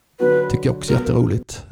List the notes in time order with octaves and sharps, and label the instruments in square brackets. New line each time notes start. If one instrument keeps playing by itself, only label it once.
[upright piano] D3 F#3 D4 F#4 [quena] B4
[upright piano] F#3 B3 F4 G#4 [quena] A#4